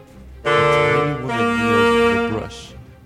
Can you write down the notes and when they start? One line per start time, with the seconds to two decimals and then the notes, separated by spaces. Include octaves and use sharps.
0.44 A#2 D3
1.28 A#3